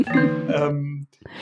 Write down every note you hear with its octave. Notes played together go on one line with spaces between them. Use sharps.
D3 E3 A#3 D#4